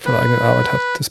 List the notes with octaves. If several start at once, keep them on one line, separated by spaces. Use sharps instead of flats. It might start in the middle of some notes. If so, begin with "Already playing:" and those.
B4